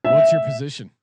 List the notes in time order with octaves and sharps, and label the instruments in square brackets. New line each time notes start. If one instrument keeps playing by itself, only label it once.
[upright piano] E5